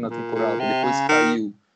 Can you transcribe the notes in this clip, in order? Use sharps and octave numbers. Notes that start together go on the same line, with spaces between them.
A#2
A#2
C3
C#3
D#3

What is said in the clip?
na temporada, depois caiu,